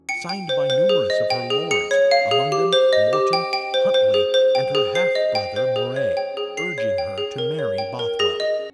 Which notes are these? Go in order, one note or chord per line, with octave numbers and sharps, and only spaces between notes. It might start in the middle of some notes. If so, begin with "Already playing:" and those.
G5 C#7
G5
C5
C5
G#4
D#5
G5
G#4
G#4 C#7
C#5
F5
G#4
G4
C5
D#5
G4
G5
G5
C5
C5
G#4
C5
G5
G#4
C5 C7
D#5
G5
C5
G#4
C#5
G5
G#4
G#4 C7
C#5
G5
G#4
A#4
C#5
G5
A#4
G#4 A#6
D#5